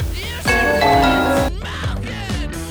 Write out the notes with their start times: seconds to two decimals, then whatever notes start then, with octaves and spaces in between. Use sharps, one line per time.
0.48 A#3 B3 F#4 G#6 C#7 E7
0.63 D3 G3 D4
0.81 C#2 D#4 G#4 E5 F5 G#5 A5
1.03 C4 F#4 B5 F6
1.24 E3 C#5